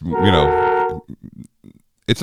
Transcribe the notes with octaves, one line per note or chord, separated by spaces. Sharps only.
F#4 A4 A#4